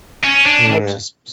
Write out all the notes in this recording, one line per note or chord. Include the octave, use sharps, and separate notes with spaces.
C#4
D4